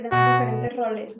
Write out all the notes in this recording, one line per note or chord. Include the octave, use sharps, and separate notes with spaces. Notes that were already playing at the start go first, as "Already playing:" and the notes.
B2 F#4